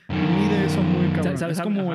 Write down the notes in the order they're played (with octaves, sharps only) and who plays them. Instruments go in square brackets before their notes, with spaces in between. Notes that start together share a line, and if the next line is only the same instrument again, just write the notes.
[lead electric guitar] F#2 D#3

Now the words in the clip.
mide eso muy cabrón. Sabe- es como ajá.